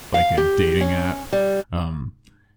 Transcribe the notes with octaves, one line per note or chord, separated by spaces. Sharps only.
F5
G4
C#4
G3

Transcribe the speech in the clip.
like a dating app. Um,